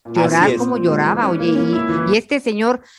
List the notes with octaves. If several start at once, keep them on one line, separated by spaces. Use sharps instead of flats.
A#2
C4
A#2
C4
A#2
G#3
E3
C#4
A#3
C#4
E4
E3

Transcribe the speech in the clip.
Llorar como lloraba, oye, y, y este señor,